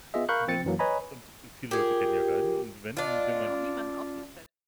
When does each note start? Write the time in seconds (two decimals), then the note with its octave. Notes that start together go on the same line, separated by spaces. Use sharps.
0.14 B3 F4 G#4 D#5 E5
0.29 A#4 F5 B5 C#6 F#6 G6
0.48 F3 C4 A6 C#7
0.65 F#2 E3 F#3 A#3
0.79 B4 C#5 D#5 G#5 A#5 B5
1.71 F4 G4 G#4 A#4
2.97 D4 F4 D#5
3.47 C#4